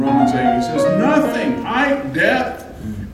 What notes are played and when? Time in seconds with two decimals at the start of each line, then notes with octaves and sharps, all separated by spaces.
0.06 B2 G#5
0.14 F#5
0.20 F5
0.27 F#5
0.40 F#5
0.45 A#3 F5
0.76 C#5
0.84 D#3 D#5
1.25 A#3